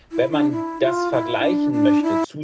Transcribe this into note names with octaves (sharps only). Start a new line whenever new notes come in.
E4
D4
E4
F4
E4
D4
D4
E4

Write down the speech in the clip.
Wenn man das vergleichen möchte zu